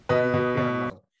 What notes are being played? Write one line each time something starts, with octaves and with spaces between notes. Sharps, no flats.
B2 B4 D#5
B2
B2